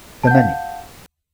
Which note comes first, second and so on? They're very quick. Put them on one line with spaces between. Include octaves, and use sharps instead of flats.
A5 G6 F#5 F5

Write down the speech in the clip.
8